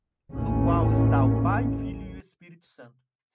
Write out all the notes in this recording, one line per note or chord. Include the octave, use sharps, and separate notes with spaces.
A1 D#2 A2 C#4